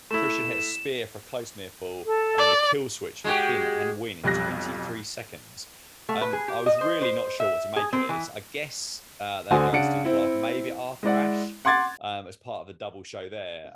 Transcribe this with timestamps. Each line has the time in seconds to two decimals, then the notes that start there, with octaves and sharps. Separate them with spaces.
0.11 A3 E4 E7
2.05 A4
2.38 D5
3.24 G#3 F#4 G4
4.24 B1 F2 G3 F#6 A#6
6.09 A3
6.21 B4
6.33 G#4
6.48 G4
6.66 D#5
6.81 C5
7.02 C5
7.40 E5
7.76 G#4
7.93 C4
8.09 E3
9.50 D2 D3 F#4 C5 G#5 D#6
9.73 C#3 D4 F#5 C#7 D7
10.05 C4 E4
11.03 G#3 E4 D5 F#5
11.65 F#5 C6 D6 G#6 A6